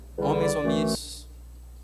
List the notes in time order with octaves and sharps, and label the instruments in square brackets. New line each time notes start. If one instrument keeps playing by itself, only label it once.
[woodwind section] E2 D3 G3
D5
F#2 E3 A3